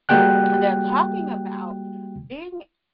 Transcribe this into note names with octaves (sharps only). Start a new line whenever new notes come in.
G3 G#3 A#3 F#4 G5 F#6